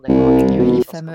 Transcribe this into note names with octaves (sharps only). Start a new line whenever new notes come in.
C2
B2